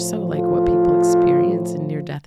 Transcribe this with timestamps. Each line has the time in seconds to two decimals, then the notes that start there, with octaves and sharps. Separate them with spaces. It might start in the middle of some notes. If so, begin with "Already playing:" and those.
Already playing: A2 F3
0.35 F4 A4